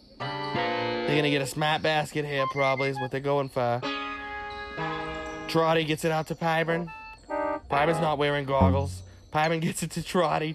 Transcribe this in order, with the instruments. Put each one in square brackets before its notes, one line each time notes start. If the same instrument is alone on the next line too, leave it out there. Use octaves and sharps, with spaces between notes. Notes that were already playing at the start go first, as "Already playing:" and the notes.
[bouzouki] C#3 G3 G4 [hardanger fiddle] D4 B5
[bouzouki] A#3 G#4 C5 [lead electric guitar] F4 A#5 [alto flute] B4
[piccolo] C6
C7
C7
G#5
[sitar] G#3 C#4 [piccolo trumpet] D#6
[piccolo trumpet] G#4
[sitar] D#3 G#3
[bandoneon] G3 A#3
A5 E6
D4 D#4 G4
A#3 F4 G4 A4 G#5 A5
E3 G#3 A#3 C4 G#4 E5
[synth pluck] F#2
C7